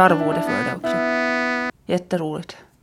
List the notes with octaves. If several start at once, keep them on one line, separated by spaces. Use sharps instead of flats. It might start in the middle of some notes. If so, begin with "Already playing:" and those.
D4
E4
D4
B3
B3 E4